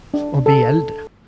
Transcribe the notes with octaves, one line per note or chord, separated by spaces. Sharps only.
D4
A4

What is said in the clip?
å bli eldre.